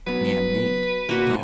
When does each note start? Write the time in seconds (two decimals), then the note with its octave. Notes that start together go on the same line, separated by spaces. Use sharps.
0.07 F#3 B3 B4
1.09 A#2 A#3 F#4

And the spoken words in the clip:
man made. They're Yeah.